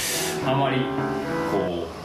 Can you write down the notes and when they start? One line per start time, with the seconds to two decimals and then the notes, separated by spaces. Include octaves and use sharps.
0.13 E3 F#4
0.42 D2
0.70 C#3 G4
0.98 D2
1.26 E3 B4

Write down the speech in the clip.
あまりこ